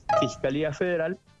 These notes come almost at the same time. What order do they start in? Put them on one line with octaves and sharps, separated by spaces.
G#5 E5 D#5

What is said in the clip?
Fiscalía Federal